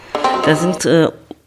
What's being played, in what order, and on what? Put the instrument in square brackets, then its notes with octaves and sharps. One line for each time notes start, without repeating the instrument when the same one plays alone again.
[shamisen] D3
C4
F#3
D#3